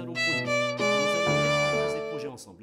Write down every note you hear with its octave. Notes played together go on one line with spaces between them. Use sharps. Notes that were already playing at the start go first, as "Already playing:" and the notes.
Already playing: B2
E5
B2
D5
G#3 D5
D2
A3